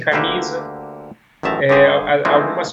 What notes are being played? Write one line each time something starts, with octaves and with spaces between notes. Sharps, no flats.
D2 D3 A#3 G4 B4 E5
A1 F#2 D#3 E5 A5 A#5
G2 D3 G4 G#4 C5
E3 F3 G#3 A3 C4 D#4